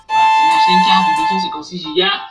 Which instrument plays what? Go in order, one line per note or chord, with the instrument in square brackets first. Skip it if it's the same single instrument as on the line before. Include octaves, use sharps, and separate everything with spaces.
[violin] A5 C6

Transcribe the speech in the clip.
bah, c'est d'acheter une carte de 256 Go